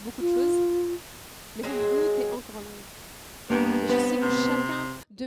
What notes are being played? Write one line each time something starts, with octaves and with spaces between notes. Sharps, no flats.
F4
F#3 G#3 C4 G#4
G2 A#3 B3
B3 C4 B4
C3